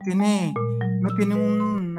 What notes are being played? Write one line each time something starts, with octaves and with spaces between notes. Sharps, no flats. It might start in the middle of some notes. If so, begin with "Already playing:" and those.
G3
G#3
A#2
F#3
E6
B4
C6